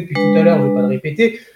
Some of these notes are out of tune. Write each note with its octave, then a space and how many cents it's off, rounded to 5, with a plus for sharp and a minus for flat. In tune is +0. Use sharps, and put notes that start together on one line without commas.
G#3 -30 D4 +0 B4 +0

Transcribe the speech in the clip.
depuis tout à l'heure, je ne vais pas le répéter,